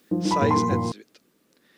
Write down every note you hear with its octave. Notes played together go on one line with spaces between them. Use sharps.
F3
F3
B5
A#2
C6
F3
A#2